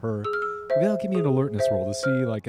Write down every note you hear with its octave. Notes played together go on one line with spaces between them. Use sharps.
G#4 E6
F6
E6
C5 E5
G#4
C5 E5
C5 F6